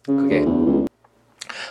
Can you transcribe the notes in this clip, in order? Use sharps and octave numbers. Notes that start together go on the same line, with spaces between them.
C#3
D2
E2
C#2